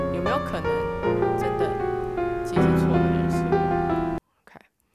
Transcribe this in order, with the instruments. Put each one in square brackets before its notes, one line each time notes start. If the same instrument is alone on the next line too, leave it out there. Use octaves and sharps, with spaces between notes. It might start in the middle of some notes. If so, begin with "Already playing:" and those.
Already playing: [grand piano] F2 C#3 F3 C#5
D5
A#4
A#2 F3 G#3 A#4
G4
G#4
G4
F#4
F4
E2 C3 E3 G3 F#4
F4
F4
G4
F4
E4